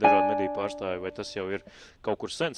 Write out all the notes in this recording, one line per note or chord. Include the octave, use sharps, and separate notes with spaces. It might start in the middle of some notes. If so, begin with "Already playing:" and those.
D4 G#5